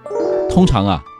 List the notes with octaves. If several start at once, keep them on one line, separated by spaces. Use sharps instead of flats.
E4 F#4 G#4 A#4 D5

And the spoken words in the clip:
通常啊，